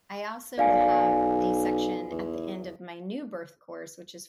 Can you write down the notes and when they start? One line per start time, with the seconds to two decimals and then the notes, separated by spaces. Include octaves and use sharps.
0.58 B1 D5 F5 G#5
2.11 E2